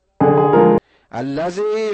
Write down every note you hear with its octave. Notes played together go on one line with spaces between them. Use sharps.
D3 G#4
G#4
F3 G#3 A#4